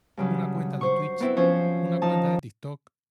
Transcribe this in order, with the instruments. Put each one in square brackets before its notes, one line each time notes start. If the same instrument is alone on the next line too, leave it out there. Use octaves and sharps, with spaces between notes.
[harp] G2 C#3 F#3
C5 C#6
B3 C4 E4
F3 C#4 C5 C#5
F3 D#4 A5